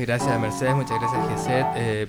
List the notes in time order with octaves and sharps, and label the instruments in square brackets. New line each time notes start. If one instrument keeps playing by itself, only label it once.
[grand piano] C#2 C#3 F#3 G5 B5
A5 C#6
A5 C#6
A5 C#6
G2 E3 A3 F#5 A5
G5
F#5
E5 G5
F#5 A5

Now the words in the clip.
gracias Mercedes, muchas gracias Geset. Eh,